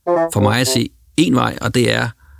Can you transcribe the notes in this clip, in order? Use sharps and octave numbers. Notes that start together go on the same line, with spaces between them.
F3
E3
C3
C3